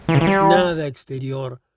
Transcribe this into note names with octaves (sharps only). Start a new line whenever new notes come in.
E3
C#3
E3
G3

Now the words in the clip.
Nada exterior